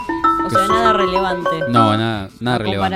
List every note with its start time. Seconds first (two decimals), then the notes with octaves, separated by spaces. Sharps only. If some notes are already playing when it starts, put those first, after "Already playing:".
Already playing: B5
0.09 E4
0.24 E4 E6
0.40 E4
0.55 C#5 E6
0.69 F#4 C#6
0.85 F#4 E6
1.00 F#4 C#6
1.16 F#4 B5
1.30 C#5
1.46 C#5 C#6
1.61 C#5
1.76 C#4 E6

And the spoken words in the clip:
O ¿Qué sea, nada yo? relevante. No, nada, nada a relevante.